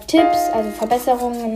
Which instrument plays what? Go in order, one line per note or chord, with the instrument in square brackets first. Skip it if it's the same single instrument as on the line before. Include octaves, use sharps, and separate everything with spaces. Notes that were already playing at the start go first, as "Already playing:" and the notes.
[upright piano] D#4 F4 G#4 D#5 F5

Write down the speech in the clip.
Tipps, also Verbesserungen